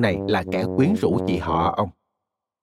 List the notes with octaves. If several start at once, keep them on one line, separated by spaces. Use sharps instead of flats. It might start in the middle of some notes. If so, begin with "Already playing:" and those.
G2
F#2
F#2
E2